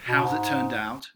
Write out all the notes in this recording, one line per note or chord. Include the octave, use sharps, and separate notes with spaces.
B2
G#2